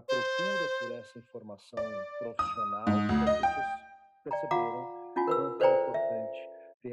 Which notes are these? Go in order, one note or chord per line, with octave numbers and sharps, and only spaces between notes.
C5
D5
D#6
G#2
D2
D#5
G5
D5 G5 A#5
F4 F5 F#5 A#5 D6
C#4 E4 F4 F#5 G#5
A#4 B4 E6
A4 B4 C5 D5 G5 A#5
E5